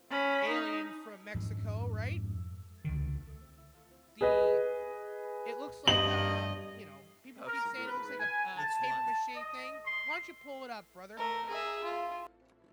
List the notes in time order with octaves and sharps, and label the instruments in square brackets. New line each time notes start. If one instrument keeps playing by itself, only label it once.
[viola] C#4 B5
D#4
[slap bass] F2 G#2 G#3
C#2 D3 D#3
[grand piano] G#4 B4 D#5
[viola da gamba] G2 D#5 [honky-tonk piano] F#7
[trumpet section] A#4
B4
G#5
A5
D#5
C6
[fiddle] A3 A#4
G#4 E5
F4